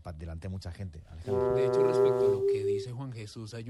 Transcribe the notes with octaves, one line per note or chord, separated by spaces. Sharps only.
B2 G4